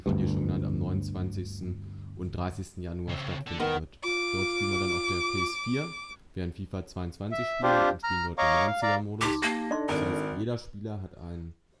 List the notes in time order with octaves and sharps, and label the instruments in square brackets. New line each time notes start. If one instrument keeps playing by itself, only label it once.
[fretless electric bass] G1 D2 G2
[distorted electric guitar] C#3 C4
D3 D4
[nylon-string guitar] D#3 B3 [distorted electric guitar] D#4 A#4
[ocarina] F4 [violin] D6
[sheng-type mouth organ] E5
C4 D4 F4 G4 C5
A#5 F6
C#5 D#5 F5 A#5 C#6 D6
F5
D5 F5 A#5
[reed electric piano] C#2 [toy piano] D#4 C6 D6 [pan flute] G4
[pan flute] A#3 [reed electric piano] G4 A5 [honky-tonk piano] A#6
[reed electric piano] D4 D#4 A4 [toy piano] D5 D#5 C6
[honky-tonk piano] G#1 [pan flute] A#4